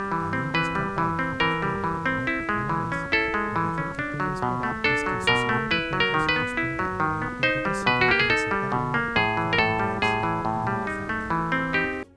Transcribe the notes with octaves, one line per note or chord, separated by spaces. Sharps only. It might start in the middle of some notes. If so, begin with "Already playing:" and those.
Already playing: G3
E3
C4
E3 B4
G3
E3
C4
E3 A#4
G3
E3
C4
E4
G#3
E3
C#4
E4 A4
G#3
E3
C#4
D4
F#3
B2
A3
D4 A4
F#3
B2 A#4
A3
E4 B4
F#3
A#4
D#3
B4
B3
E4
F#3
D#3
B3
D#4 C5
G3
B2 B4
F#4
A#3 G4
G#4
D#4 A4
G3
B2
A#3
A2 G#4
E3
A#4
A2 A4
G3
A2 G#4
E3
A2
G3
D#4
A3
E3
C4
D#4 G4